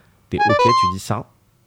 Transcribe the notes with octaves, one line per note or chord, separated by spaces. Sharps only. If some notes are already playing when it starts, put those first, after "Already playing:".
G#5
D5
B4
C6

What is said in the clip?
tu es OK, tu dis ça,